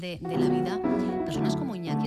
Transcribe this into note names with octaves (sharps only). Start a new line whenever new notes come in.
F#4
C#2 B2 F#3 B3 G4
F#4
F#4
F#2 C#3 G3 B3 E4
F#4
E4
F#2 D3 A3
E4
D3 A3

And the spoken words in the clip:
de, de, la vida, personas como Iñaki